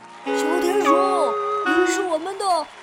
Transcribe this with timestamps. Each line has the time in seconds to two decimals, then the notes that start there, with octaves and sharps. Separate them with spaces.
0.26 C#4 G#4 B4
0.85 C#5 C#6 D#6
1.66 E4 F#4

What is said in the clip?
：“小田鼠，你是我们的